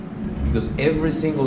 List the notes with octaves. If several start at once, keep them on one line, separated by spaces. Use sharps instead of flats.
B3
C#2 C#3
F2
D3
C#3